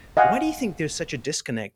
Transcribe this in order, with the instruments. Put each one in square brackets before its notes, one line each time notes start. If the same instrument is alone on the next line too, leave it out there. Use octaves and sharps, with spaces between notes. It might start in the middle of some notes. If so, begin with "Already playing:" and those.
[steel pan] D#5 F5 F#5 G#5